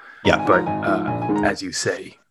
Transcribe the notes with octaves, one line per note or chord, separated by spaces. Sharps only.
G#1 A#5
G#5
G#2
F3 A#5
G#1 G#5
G#2 F3
A#1 G#5
G#5
G#2 D#3 G#3
A#5